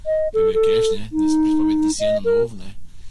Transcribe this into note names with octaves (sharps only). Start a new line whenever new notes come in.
D#5
A4
A4
D#4
D#5
A#4